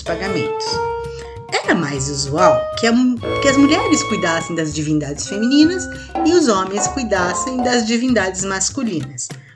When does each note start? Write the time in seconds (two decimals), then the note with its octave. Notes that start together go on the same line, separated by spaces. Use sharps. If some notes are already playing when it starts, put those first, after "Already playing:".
0.06 A3
0.26 A4
0.66 A#4
1.64 G3
2.38 D#5
3.23 A1 C#6
5.26 C4 F#6
6.15 E4 G5 A#5
6.77 F#4
7.19 F3 A3 F4
7.59 F#5